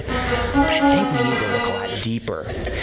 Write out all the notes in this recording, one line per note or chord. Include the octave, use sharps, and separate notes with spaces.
B3
A#3
C#4
D#4
C#4
B3
A#3
G#3
A#3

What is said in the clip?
But I think we need to look a lot deeper.